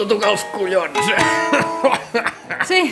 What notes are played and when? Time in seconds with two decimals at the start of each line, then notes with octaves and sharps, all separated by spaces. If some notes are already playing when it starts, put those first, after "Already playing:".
0.22 A#4 G#5
0.95 G#4 B5
1.19 D#4 E4 A4 E5 A#5